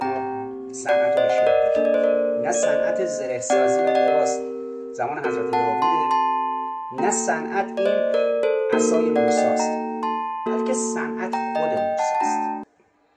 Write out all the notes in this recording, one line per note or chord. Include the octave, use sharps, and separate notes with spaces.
C4 G4 G5 A#5
D5 F#5
C5 D#5
F#5
D#5
A#4 D5
A#3 D4 A4 D#5
D5
C5
A#4 D5
D5
C5 D#5
C4 G4 D5 F#5
F#5
D#5
D5 F#5
A#4
C4 F#4 A4 A#4
F#5 A5
A5 C6
A5 C6
A#3 F#4 A4 G5 A#5
D5
C5 D#5
A#4 D5
A4 C5
A#3 D#4 F#4 A4 A#4
A#4
D5 F#5
F#5
D#5 G5
G5 A#5
A5 C6
A#3 F#4 A4
G5 A#5
D#5 G5
D#5 G5
F#5 A5
A5
A3 D4 F#4 G5 A#5